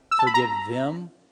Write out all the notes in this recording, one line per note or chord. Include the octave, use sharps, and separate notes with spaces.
E6
A5
B5
A#5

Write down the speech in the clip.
forgive them